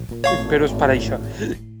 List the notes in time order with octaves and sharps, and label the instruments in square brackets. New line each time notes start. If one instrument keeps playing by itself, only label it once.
[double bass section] G#1 A2 [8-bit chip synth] C#5 F5 C#6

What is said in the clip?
Però és per això.